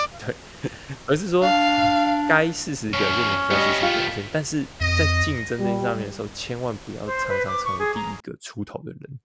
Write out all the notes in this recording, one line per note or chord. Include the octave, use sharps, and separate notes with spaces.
D4 F5
E2 B2 C#4
G3 A3 B3 D#5
F4 G4 F5
F2 D#5
G3
C5
B4
D6
C#6
G#4
A#5